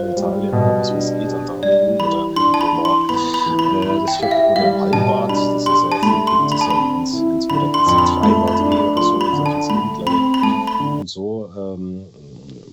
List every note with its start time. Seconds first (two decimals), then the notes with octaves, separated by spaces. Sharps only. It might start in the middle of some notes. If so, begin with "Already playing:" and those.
Already playing: F4 C5
0.17 G3
0.52 B2
0.90 D4
1.26 G4
1.62 G3 D5
1.99 E3 B5
2.36 D4 C6
2.54 A5
2.61 B5
2.73 E3
2.85 C6
3.09 B3 B5
3.34 B5
3.46 E3
3.59 B5
3.82 E4 B5
4.08 G5
4.19 G4 F5
4.31 E5
4.56 G3 F5
4.93 B2 A5
5.29 D4 B5
5.66 G4 C6
5.92 A5
6.02 A3 B5
6.27 C6
6.39 D3
6.52 B5
6.61 A5
6.70 B5
6.77 C4
7.13 E4
7.50 D3 B5
7.74 C6
7.86 F2 C6
7.98 B5
8.23 A3 B5
8.48 B5
8.59 D4
8.72 B5
8.96 F3 C6
9.21 B5
9.33 D3
9.46 A5
9.70 A3 B5
10.06 C4 B5
10.34 B5
10.42 A3 A5
10.67 B5
10.80 D3